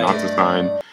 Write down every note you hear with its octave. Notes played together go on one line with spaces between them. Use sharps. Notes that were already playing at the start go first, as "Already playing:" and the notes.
G2 A3 D5 D#5